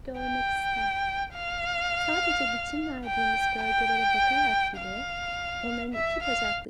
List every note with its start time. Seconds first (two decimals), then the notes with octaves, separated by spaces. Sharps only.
0.20 G5
1.35 F5
3.07 G5
3.64 G5
4.80 F5
5.94 E5
6.23 F5